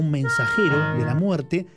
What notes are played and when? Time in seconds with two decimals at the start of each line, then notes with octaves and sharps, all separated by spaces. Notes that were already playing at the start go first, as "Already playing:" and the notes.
0.24 A#4
0.64 G#1 D#3